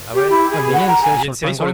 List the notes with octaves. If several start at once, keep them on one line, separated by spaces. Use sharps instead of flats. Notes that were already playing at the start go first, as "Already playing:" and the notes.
G4
E4
G#4
F#5
A#5
G#5